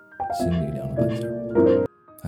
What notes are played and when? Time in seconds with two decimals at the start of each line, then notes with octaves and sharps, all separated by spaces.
0.20 G5
0.30 F5
0.39 C2 C3 F3 C4 E5
0.97 A#2 A3 E4 D5
1.55 G2 F3 C4 E4 A#4
1.66 C5